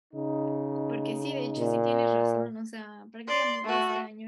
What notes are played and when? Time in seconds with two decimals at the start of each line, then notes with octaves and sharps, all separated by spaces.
0.14 C#3 D#4
1.58 A#2
3.28 D5 C6
3.64 A3 F#4